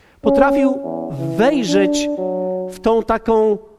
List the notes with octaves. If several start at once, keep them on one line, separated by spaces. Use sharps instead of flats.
C#4
E2
E3
D4
F#3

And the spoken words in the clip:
potrafił wejrzeć w tą taką